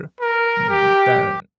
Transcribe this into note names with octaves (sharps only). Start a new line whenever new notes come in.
A#4
G4